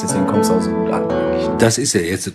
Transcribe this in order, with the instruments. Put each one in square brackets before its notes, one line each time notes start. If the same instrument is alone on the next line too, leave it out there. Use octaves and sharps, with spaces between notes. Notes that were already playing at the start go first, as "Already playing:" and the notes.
Already playing: [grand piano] A3
[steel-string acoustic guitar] C#3 [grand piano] B3
[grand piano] A4
[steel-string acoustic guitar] A3
[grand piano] E2
E4
A4
E3
[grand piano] E2 [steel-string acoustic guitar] F#3
[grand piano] E2
A3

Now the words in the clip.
Deswegen kommst du auch so gut an, denke ich. Ne? Das ist ja jetzt.